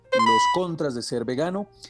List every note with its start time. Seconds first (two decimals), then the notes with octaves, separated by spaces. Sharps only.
0.13 C5
0.19 C6
0.26 B5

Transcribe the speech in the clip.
los contras de ser vegano?